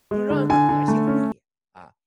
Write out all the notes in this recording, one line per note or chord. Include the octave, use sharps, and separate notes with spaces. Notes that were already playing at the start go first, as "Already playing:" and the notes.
G#3
D3
D3 G#5
D3
A3
C#4